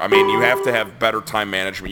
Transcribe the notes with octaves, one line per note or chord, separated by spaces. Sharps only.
G4 B5